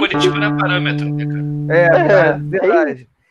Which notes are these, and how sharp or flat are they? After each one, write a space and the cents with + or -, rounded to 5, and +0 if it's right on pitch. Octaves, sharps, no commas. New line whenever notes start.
D3 +5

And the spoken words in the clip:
Curitiba não é parâmetro, né, cara? É, É, cara, verdade.